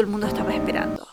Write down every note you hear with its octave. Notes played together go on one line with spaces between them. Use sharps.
A#1 A2 G3 C5
D#4
D4
D#4